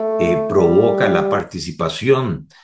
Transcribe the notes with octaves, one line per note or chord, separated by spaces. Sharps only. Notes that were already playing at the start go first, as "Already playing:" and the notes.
Already playing: A3
G3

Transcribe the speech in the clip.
eh, provoca la participación